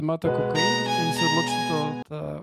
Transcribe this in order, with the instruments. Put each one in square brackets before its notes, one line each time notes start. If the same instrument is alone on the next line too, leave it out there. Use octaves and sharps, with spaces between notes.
[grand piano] B2 G#3 B3 F#4 B4
[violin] A#5
G#5
A#5
G#5